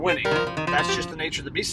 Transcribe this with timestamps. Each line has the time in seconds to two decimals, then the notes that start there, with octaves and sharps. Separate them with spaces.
0.09 C5
0.25 G3 A#4
0.31 D#3
0.36 F3
0.47 F3
0.57 D#3
0.67 F3
0.78 F3
0.88 G4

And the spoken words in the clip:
winning. That's just the nature of the beast.